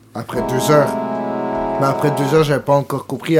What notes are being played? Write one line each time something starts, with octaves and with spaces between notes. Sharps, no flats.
C3 F#3 G#3 A3 E4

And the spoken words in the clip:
Après deux heures. Mais après deux heures, j'avais pas encore compris.